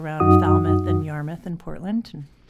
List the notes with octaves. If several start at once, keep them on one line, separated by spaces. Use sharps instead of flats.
F#2 D#4 F#4 D#6